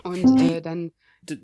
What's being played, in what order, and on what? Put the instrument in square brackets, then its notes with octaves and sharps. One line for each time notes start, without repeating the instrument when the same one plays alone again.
[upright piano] C4